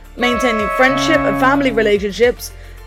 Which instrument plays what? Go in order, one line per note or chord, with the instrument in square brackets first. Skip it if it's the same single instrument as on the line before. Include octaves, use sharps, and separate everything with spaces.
[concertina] C#5 [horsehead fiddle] D#5 E5
[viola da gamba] C#3